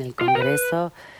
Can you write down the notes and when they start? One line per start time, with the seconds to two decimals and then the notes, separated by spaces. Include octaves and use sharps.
0.21 F4
0.28 G5
0.35 A#4
0.42 B4